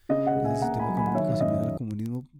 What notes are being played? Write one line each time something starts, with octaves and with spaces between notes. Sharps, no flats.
C#3 D#5
D#5 F#5
C#2
E5 G#5
A#3 F#5 A#5
G#5 B5
F#3
G#5 B5
F#5
D#3 C#5 E5
E5
F#2 D#5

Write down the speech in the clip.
que es el sistema económico similar al comunismo,